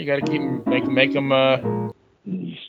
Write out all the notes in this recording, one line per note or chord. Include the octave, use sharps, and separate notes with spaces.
C#3 F3 D4 D#4 F#4 A#4
C4 C#4 E4 F#4 C#5 E5
C#4 D#4 F#4
B3
A#2 F3 G#3 A#4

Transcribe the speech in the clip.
You got to keep them, make them, make them, uh, you